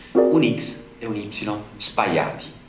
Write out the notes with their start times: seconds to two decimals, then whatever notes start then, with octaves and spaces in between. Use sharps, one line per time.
0.15 C4 F4 F#4 G#4 A#4 D5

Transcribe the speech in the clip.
un X e un Y spaiati,